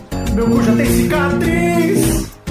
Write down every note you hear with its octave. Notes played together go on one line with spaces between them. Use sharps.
A#3
A#2
A#2
F3
F3
A#2
F3
A#2
C2